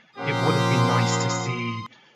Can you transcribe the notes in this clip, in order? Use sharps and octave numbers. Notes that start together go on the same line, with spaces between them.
A#2 F3 A#3 C#4 G4 F#5 C6 D#6